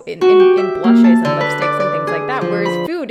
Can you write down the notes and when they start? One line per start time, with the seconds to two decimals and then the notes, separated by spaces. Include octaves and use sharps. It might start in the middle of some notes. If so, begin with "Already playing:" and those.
0.21 F#4
0.40 G4
0.57 E5
0.84 A#3
1.04 A5
1.25 D3
1.40 B4
1.62 D5
1.80 D5
2.07 G#4
2.41 F3
2.66 B5